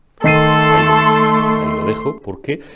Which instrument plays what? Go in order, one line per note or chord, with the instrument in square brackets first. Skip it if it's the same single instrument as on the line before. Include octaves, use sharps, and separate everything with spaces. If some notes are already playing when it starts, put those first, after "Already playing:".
[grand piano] D#3 C7 D#7 [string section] A3 C6 [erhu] A4